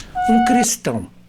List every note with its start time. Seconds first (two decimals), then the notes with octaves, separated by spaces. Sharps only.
0.16 F#5